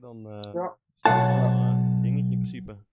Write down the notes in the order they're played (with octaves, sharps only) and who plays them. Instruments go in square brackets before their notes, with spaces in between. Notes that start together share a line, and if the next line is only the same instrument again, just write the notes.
[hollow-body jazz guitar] B1 G#3 F5 F#5 A5